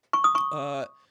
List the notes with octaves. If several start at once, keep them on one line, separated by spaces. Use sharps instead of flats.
C#6
D#6
C#6